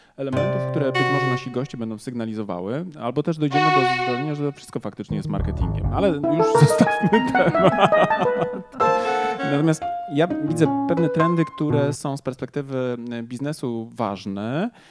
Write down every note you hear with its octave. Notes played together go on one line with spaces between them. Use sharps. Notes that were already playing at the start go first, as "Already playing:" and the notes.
C3 D5
F#4
F#4
D#3
D#3
D1
G#1
F#1
C#4
E4
A4
A#4
D#5
G#5
A#5
F#5
E5
G#5
D#5
A5
B4
A#3 C5 A5 E6
A4 F#5
C#4 F#5
F5
D#4
A#2
C#4
B4
C6
B2